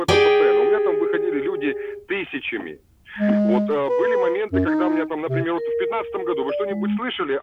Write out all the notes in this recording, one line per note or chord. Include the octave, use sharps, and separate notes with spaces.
G4 G#4 D5 G5
G#3
B4
F#2
D#4
C3
A#4
D5
G#3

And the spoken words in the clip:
этом постоянно. У меня там выходили люди тысячами. Вот э, были моменты, когда у меня там, например, вот в 2015 году, вы что-нибудь слышали